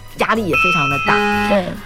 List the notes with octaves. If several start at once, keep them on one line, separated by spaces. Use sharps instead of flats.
E6 D#7 E7
G#3 B6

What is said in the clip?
压力也非常的大。对，